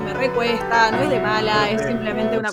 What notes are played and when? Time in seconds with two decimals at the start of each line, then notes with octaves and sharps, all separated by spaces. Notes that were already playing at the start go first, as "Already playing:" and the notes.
Already playing: F#2 D3
0.14 B4
0.34 B4
0.47 A4
0.60 G4
0.73 A4
0.92 C2 B2 F#3 F#4
1.12 E4
1.32 E4
1.52 A3
1.70 A3
2.11 B3
2.21 A3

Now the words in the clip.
me recuesta, no es de mala, es simplemente una